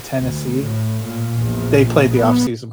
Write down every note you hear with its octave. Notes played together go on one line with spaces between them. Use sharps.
D2
A2
A#2
A#1 E2
A#1 A#2
B3